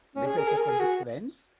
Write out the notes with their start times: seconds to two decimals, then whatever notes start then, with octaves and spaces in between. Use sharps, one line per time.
0.16 C#4
0.26 G#4
0.37 A#4
0.48 G#4
0.57 A#4
0.69 G#4
0.80 F#4